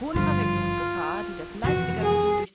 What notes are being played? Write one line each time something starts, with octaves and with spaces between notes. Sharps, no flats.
G#1 G2 D3 F3 F4
F2 C3 E3 F#4
G#4